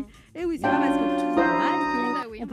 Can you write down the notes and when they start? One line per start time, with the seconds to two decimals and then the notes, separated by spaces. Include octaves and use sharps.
0.64 F#3 C#4 D4 F4 G5
1.37 E4 C5 A#5 D#6